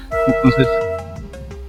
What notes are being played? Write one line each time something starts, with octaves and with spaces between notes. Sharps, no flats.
A#4 E5